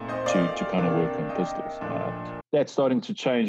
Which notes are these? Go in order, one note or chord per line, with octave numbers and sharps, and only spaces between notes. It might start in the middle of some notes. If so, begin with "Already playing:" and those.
Already playing: A#2 A3 C4 D#4
C5 D#5
D5 F5
C3 D#3 A#3 D4
D#5 G5
A#2 F3 A3 D4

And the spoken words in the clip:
to to kind of work on pistols. Uh, that's starting to change.